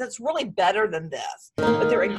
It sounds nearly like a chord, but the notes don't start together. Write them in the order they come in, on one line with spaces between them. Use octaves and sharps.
D#3 D#4 A#3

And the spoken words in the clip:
It's really better than this, but they're mm-hmm.